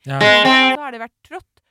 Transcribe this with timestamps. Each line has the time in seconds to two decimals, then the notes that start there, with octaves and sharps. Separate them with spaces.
0.21 G#3
0.45 C4